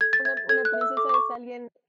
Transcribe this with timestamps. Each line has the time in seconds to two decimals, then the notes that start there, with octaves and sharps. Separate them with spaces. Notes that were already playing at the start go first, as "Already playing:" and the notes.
0.01 A4 G#6
0.13 A6
0.25 E5 G#6
0.37 A6
0.49 A4 G#6
0.65 F#6
0.73 E5
0.81 E6
0.97 A4 D6
1.09 D6
1.14 C#6